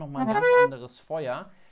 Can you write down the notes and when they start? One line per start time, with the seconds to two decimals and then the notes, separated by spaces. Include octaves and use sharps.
0.18 C4
0.26 A3
0.33 G#4
0.41 B4